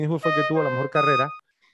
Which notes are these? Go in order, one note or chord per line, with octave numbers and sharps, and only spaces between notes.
D#5
C5
D#6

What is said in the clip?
Eastwood fue el que tuvo la mejor carrera